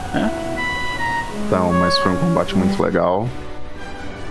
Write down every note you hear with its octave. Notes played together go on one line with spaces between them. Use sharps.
E4
B5
A#5
G#3
C#5
C#4
G3